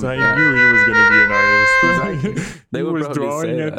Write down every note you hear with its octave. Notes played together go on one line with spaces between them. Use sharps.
A#4
B4
B4
B4
A#4
B4
C5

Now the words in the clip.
Them, I yeah. knew he was going to be an artist. Exactly. They he was drawing at that.